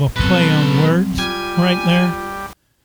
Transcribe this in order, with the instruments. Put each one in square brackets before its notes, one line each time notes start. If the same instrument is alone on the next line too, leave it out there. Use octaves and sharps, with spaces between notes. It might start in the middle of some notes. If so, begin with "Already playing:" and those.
[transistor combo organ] B2 [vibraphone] F#3 C4 [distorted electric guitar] A4 B4
[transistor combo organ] G3 [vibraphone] F4 [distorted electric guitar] G#5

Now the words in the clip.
a play on words right there.